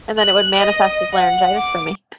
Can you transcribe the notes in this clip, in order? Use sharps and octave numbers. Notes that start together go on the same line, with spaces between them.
F#6
D#5
F#5
D6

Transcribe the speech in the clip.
And then it would manifest as laryngitis for me.